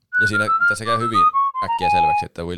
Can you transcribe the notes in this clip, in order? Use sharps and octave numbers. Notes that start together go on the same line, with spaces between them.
F#6
F6
E6
F6
D6
E6
D#6
C#6
C6
A#5
G#5